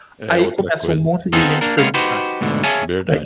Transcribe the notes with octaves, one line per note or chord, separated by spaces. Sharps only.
B3 C4 D#4 F4 G#4 A4
A#3 D4 A#4
C3 G#3 A#3 B3 C#4 F5
D#4 F#4 G4 B4 C5
D2 G#2 B2 D3
G#4 C#5 E5 F5 G#5 A5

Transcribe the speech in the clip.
é aí começa coisa. um monte de gente perguntar. Verdade.